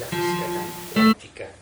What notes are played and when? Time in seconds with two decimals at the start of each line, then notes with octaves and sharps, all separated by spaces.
0.12 F3
0.96 A3